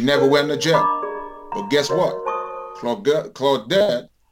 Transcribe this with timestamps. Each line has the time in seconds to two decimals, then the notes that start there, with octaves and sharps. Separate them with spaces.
0.13 D4 A#4 C#5 A5
0.73 D4 D#5 F5 A#5 B5 D6
1.02 G#4 D5
1.52 F5 A#5
1.89 F#4 A#4 C#5 D#5 F5
2.25 C5 A5 C#6 D#6